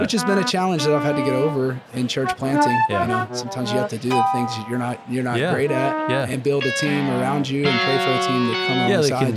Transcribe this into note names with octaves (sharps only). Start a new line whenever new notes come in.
B3
D4
F#4
E2
D4
A5
F4
F#4
B2
G3
G#3
G5 B5 D#6
D#4
C#5
G2
F#3 F5
F#5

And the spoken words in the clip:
which has been a challenge that I've had to get over in church planting. Yeah. You know, sometimes you have to do the things that you're not you're not Yeah. great at, Yeah. and build a team around you and pray for a team to come yeah, alongside